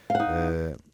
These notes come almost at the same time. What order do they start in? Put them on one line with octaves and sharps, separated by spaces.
F5 F#5 D#4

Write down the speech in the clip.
uh,